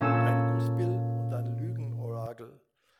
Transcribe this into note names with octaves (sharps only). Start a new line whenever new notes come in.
A#2 C#4 A4 E6 E7